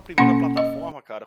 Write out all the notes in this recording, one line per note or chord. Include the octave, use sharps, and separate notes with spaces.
B2 A#3 C#4 F#5
D#5